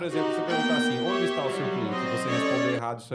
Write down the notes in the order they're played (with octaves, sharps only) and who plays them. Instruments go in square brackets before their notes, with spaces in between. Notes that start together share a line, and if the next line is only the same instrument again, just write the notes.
[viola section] D#4 F#4 G4
A#3 B3 A#4 G5
G4 C#5 E5
F#3 G3 E4
C4 C5 D#5
A3 C#4 A4 C#5 D5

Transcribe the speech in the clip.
por exemplo, você perguntar assim, onde está o seu cliente, e você responder errado isso